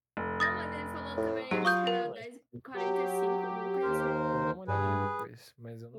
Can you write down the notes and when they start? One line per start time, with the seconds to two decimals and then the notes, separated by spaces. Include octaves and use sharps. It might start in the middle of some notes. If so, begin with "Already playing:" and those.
0.17 F1
0.40 D#6 A6 A#6
1.17 A2
1.51 G#2 F#3 G4
1.65 F4 C#6 D#6 G6
1.87 A#4
2.74 F#3 G4
3.82 D#2 A#4 C5
4.68 G2 G#4 B4